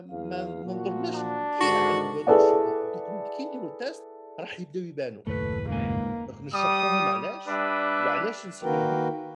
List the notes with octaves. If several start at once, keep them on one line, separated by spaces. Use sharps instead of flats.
E2 F5
A#2 F3 F#4
D4
G#2 D3 D#3 F#4
E4 G#4 A4 B4 D5 F#5
F#1 D#2 A2 A3 B4
C#2 G#2 A#3 G#5
G3 D#6
G3 D4 B4 E5
D#3 A#3 F#4 A#4 B4 G5